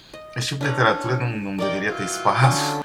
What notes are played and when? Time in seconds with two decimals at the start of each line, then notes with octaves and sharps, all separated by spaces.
0.14 D#5
0.61 A2 C#4 D4 B4 A#5
1.58 A#4 D5 D#5 G5
1.89 E3 F#3 F4
2.42 D3 C#4 A4